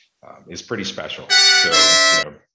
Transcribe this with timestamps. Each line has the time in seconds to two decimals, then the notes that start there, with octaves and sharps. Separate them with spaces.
1.30 A3 G4 F#5
1.72 D4 C5 E5